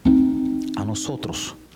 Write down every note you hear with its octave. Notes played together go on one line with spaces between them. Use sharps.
C4 D#4